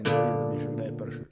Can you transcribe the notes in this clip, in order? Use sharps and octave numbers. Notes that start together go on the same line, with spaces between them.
A#2 D3 B3 D4